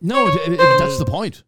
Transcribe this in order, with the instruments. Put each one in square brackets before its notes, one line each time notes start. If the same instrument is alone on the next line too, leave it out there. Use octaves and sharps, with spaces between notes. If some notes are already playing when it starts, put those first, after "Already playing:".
[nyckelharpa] C#5
C5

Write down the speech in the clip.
No, it, it, that's it, the point.